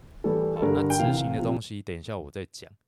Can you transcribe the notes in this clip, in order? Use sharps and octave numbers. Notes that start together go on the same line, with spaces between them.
A2 E3 G3 A4
A4
G2 D3 G3 A#4
G5
C2 C3 E3 F5
C3 F3